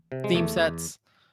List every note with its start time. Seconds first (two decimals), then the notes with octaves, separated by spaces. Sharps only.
0.12 C3
0.24 G#3
0.35 E2 A3
0.57 E2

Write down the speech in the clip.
theme sets,